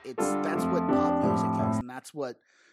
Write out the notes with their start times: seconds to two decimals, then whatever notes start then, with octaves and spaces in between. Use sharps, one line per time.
0.18 D3 G3 F4 A4
0.53 F2 F3 A3 F4 A4
0.88 F2 F3 D4 G4
1.23 A2 F3 C4 G4
1.59 A2 A3 C4